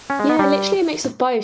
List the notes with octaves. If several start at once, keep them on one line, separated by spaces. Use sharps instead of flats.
C#4
G#3
B3
G3